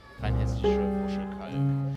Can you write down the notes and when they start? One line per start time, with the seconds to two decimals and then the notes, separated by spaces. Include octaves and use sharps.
0.20 C2 A#2
0.64 G3 G#4
1.49 C#3